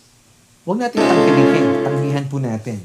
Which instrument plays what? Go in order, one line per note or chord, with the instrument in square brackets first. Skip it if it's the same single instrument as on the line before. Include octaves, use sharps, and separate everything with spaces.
[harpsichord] C3 G#3 [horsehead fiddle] C#4 F4 [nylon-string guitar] D#4 A4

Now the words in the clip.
Huwag nating tangkilihin, tanggihan po natin.